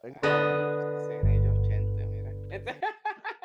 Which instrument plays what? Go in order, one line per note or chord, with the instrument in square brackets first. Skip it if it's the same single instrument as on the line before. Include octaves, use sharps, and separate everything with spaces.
[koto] D3 B3 D#5
[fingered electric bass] G1